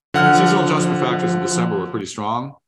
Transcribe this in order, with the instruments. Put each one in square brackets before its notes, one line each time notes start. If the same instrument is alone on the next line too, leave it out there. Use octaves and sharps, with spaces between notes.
[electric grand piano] D3 F#5 F6 [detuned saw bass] F3